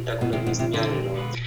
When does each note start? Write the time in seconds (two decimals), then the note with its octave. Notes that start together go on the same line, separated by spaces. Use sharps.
0.21 B2
0.32 F2 C3 D#3 G#3 C4
0.47 B2
0.59 C3
0.73 F2 D3 D#3 G#3 C4
1.14 D3 G#3 B3 F4 B4